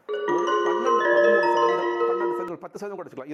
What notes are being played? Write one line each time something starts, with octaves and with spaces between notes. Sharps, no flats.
G#4 C5
F4 D6
D6
G#4 C5 C6
F4 D6
A#4 C6
D#5
F4 D5
D5
A#4 D#5
F4 A#5
C6
A#4
F5
F4
A#4
F4